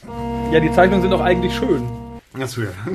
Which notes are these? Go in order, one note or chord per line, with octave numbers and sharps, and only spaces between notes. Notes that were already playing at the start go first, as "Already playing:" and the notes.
C2 A#3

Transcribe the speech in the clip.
Ja, die Zeichnungen sind auch eigentlich schön. Achso, ja,